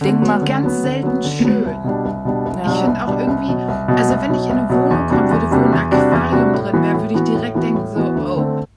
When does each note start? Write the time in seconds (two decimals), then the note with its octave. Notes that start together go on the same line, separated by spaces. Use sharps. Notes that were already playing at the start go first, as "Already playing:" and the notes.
0.01 D3
0.22 F#3 B3
0.42 D3
0.63 F#3 B3
0.84 D3
1.03 F#3 B3
1.24 D3
1.44 F#3 B3
1.65 C2
1.84 B2 G3 D4
2.05 C2
2.25 B2 G3 D4
2.45 C2
2.67 B2 G3 D4
2.87 C2
3.07 B2 G3 D4
3.27 C2
3.48 B2 F#3
3.68 C2
3.88 B2 F#3
4.09 C2
4.29 B2 F#3
4.49 C2
4.69 B2 F#3
4.91 E2
5.10 C3 G3 D4 F#4
5.31 E2
5.51 C3 G3 D4 F#4
5.72 E2
5.91 C3 G3 D4 F#4
6.12 E2
6.32 C3 G3 D4 F#4
6.53 A2
6.73 E3 B3 F#4
6.94 A2
7.14 E3 B3 F#4
7.35 A2
7.55 E3 B3 F#4
7.75 A2
7.96 E3 B3 F#4
8.15 D2
8.36 D3 A3 C4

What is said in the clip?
finde die ganz selten schön. ja. Ich finde auch irgendwie, also wenn ich in eine Wohnung kommen würde, wo ein Aquarium drin wäre, würde ich direkt denken so, oh,